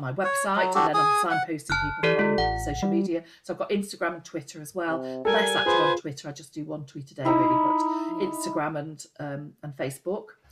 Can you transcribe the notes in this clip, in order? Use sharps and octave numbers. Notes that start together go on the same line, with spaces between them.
C#5
F#3
D4 F#4 G4 A4
G#4 G#5 D#6
F#5
F#1 A5 F6 F#6
E3 G4 A4 D5
G#3 F4
A1 F#5
G3
C3
G3 A4 A#4 G#5
F4 G#4 B4 C5
D#4 E4 A#5 B5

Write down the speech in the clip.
my website. And then I'm signposting people from social media. So I've got Instagram and Twitter as well. Less active on Twitter. I just do one tweet a day really, but Instagram and um, and Facebook.